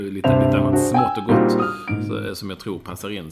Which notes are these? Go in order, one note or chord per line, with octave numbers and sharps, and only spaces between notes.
D2 G2 C3 C5 E5 F7
D4 F#4 G#4 C5
G5 G#5 E6
A#2 G3 C4 D#4 F4 F#4
D#6 F6
G#2 D7